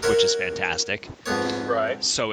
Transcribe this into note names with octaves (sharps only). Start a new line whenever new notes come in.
F#4 A#4 C5 C#5 E5 F#5
F2 G#2 B3 C#5